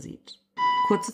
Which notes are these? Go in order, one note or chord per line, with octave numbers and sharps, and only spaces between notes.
B5